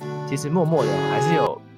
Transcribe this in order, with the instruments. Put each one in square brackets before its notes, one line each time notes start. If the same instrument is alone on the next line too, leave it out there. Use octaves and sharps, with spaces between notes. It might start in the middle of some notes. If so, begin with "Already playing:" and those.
Already playing: [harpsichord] D3 A3 D4 F#4
[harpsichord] D3 F#3 C#4 E4 [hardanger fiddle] G#4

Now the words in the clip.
其实默默的还是有